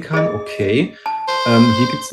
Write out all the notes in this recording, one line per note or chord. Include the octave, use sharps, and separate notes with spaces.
G#4 D#5
A5
C5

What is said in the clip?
kann, okay, ähm, hier gibt es